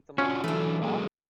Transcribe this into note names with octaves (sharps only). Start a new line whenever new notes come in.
C#4 D4 F4 F#4
E3 F#3 A3 D4
F#3 G#3 A#3